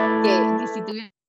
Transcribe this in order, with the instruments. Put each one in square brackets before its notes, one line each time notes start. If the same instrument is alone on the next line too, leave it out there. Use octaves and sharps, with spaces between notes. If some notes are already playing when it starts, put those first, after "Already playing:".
Already playing: [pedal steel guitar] A3 E4 B4 D5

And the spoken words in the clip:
que, si tuviera